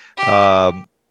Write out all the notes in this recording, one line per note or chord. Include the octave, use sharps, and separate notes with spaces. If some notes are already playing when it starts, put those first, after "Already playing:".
G4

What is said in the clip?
Um,